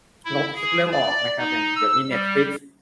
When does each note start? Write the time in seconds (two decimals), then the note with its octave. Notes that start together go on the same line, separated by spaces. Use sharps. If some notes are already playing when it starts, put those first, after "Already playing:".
0.25 E4
0.55 G#4
0.91 D5
1.38 D#4
1.75 E6
2.09 G3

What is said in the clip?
งบเริ่มออกนะครับ อย่างเดี๋ยวมี Netflix